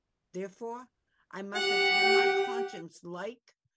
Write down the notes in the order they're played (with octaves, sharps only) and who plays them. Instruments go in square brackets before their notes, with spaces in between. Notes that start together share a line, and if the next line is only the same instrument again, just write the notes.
[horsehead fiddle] G4 [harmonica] F#5